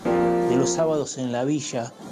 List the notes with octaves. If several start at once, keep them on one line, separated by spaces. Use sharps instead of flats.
F3 A#3 C4 F4 G4 D5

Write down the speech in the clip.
de los sábados en la villa,